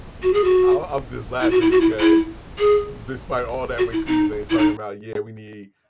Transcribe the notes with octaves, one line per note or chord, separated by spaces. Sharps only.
F#4
G#4
F#4
E4
F#4
E4
F#4
E4
E4
G#4
F#4
E4
D#4
E4
D#4